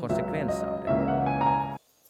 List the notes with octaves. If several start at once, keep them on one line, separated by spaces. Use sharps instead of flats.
C#2 C#3 F#3 E5
D#5
C#2 C#3 E3 A#3 C#4 E5
F#5
G#5
A#5
G#5